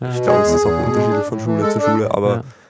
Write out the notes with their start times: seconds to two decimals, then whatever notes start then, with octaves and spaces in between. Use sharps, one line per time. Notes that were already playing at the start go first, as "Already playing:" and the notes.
0.10 B2
0.27 G#3 G#4
0.44 E2
0.61 E2
0.77 B2
0.94 G#3
1.11 D4
1.27 A2
1.44 E3
1.61 G#3 A4
1.78 D4 A4
1.95 A2